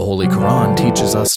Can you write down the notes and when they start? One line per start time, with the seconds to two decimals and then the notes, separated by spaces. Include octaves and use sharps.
0.21 C3 F#3 G3
0.39 A4 B4 D5 F5 A5
0.56 C#3 F3 G5 D7
0.76 E2 A3 B3 E4
0.96 G4 D#5 G5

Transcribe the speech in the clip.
Holy Quran teaches us